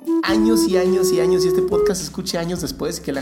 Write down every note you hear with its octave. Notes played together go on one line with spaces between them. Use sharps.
E4
E4
F#4
G#4